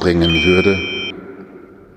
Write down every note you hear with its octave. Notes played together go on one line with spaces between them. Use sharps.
G7
D#7
D7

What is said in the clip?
bringen würde,